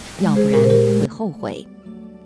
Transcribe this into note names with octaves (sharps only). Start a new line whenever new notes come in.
G#3
G#4 C5
A#2 G4 A#4
C5
G4 A#4
G#3